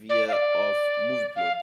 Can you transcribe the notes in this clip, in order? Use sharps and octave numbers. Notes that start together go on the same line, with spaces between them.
D5
F5
D5
F5